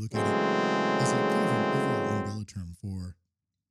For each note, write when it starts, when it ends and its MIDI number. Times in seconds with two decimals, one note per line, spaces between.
0.13 2.35 49
0.13 2.35 52
0.13 2.35 54
0.13 2.35 56
0.13 2.35 57
0.13 2.35 60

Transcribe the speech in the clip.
look at it, as a kind of an overall umbrella term for